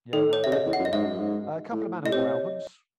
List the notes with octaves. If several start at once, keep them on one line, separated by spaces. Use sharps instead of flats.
D#3 A4
C#5
C3 E5
C#3 D#5
E2
F#5
F#2
D#5
G#2 E5
F#2
G#2
A2
A2 D#5
C3 C#5